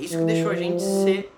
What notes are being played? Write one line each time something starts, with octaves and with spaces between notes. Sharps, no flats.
E3
F3
G3